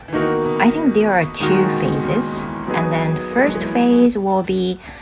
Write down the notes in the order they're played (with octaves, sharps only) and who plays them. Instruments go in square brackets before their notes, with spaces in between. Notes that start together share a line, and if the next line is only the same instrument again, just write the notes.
[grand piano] E3
[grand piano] B2 D#3 [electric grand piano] A#3 D#4 F#4 A#4
[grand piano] B2
[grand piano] A#2 [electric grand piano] D#3 G#3 D#4 F#4 A#4
[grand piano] B2
B2
A#2 C#3
C#3 E3
[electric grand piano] F#3 B3 D#4 G#4
[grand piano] A#3
G#3
F#3
E3 G#3